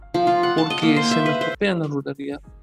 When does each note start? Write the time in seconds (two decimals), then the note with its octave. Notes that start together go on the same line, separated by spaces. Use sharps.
0.14 F3
0.27 F4
0.43 F#5
0.58 A5
0.70 D#5
0.83 A#3
0.96 C5
1.11 E5
1.26 B4
1.41 C5